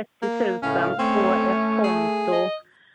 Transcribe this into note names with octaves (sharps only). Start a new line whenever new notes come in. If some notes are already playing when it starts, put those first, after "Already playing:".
A#3
C#2 A2 C#4 F5
A3 C4 C#4
G#4
D#5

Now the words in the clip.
30 000 på ett konto